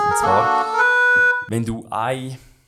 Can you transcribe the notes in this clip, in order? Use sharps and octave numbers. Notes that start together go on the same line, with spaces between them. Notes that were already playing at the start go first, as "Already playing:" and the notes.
Already playing: G#4
A#4
A#3 D4 F#4 A4
A#4
B4